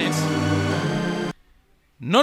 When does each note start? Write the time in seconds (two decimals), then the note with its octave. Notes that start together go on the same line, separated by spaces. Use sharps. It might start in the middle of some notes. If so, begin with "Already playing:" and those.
Already playing: G2 D#3 G3 B3 D4 C#6
0.27 F#6
0.70 D3 F3 G#3 G6